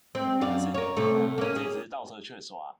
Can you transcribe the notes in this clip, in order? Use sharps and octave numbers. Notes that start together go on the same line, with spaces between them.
C4
F#2 D5 F5
A#4 C#5
C3 A3
A#3 C#4
G#4